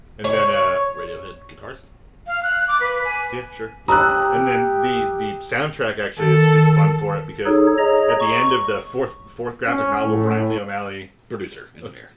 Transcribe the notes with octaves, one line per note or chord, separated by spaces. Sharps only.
C#5
F5
F#6
D6
B4
G#5
G4 A#5 D#6 E6 F#6
D#3 A4
D#4 G#4 A4 C#5
G#4 C#5 D#5 A#5
C#6
C#4
A2